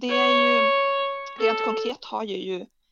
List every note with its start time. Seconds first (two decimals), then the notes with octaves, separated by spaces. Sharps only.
0.10 C#5
1.39 A4